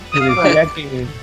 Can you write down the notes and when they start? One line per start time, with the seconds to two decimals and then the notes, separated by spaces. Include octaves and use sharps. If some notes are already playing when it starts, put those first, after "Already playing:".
0.13 D#6
0.21 F5
0.29 D6